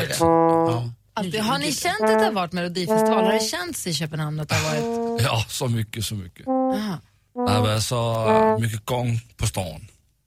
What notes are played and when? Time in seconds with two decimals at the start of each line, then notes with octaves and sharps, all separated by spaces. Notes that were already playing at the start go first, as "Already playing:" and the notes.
0.21 E3
2.00 A3
2.89 A3
4.69 A#3
6.47 C4
7.37 B3
8.26 A3